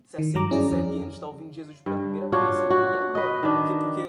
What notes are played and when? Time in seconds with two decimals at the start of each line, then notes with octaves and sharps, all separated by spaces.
0.18 D#3
0.35 G2 F#3 A#5 D6
0.51 C#4 E4 G#4 D5
0.72 F2
1.86 G2
2.32 D4 F4 F#4 C#5
2.70 F#4
3.15 B4 D#5
3.43 D#3 D4